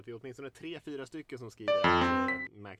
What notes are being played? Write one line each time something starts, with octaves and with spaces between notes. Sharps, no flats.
D5
F2
C4
B6